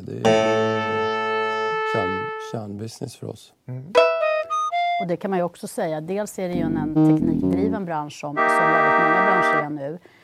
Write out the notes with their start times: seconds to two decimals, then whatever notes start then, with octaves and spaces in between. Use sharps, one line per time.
0.25 A2 A4
3.95 B4 E5
4.21 D#5
4.50 D#6
4.72 F5
6.54 G1
6.95 D#3
7.20 E1
7.42 F#2
8.37 A#3 D#4 G4 E5